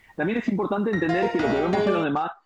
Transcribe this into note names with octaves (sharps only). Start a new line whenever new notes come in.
A#6
F4
A#4
B1
G4
G#3
D5